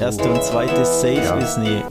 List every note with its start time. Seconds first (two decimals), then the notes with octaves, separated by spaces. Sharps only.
0.18 C#3 E3 G#3
0.35 E5
0.51 E5
0.68 E3 B3 E5
1.16 D#3 A#3 F#5
1.41 E5
1.65 E3 B3 F#5